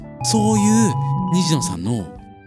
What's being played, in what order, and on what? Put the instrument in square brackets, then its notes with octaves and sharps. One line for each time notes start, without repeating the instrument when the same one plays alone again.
[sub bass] B2 [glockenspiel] G#5
[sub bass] B2
A2
[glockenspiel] B5
[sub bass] B2
[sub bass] C#3 [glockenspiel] B5
[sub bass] F#3
[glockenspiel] B5
[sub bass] F#3
F3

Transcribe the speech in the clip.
そういう虹野さんの